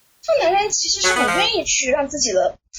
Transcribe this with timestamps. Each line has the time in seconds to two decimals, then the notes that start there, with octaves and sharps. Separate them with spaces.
1.03 F#3
1.15 B3
1.26 F3